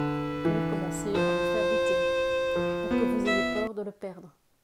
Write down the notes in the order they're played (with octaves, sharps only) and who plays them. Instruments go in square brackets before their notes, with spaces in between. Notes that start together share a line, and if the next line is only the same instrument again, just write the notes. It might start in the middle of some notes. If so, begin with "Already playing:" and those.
Already playing: [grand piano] D3 [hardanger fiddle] B4
[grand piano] E3
[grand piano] F3 [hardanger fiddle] C5
[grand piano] F3
B3
[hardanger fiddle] E5